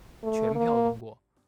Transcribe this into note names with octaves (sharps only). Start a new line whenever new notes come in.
A3
A#3